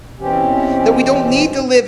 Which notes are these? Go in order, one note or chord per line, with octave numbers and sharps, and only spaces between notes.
B2 E3 C4 C#4 G4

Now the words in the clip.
that we don't need to live